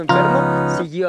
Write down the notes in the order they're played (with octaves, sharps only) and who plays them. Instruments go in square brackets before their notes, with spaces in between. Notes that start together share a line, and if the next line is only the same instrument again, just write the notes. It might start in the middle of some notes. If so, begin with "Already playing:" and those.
[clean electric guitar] C#2 F3 [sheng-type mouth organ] B3 C#4 D#4 [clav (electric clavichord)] F4 [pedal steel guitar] A#5 F6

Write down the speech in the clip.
enfermo siguió